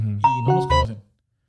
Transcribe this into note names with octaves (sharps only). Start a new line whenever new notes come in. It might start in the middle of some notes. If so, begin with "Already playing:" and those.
A#5
C#3 F#4 F#5
D#2 C5 B5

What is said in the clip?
y no nos conocen.